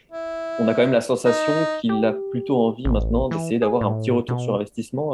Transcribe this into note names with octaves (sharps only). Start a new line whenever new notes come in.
E4
D#4
G4
A1
E3
G#4
A2
B2